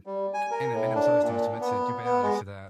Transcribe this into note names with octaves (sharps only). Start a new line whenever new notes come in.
G3
G#5
A#4
A2
D4
A#2
B3
B3
G#3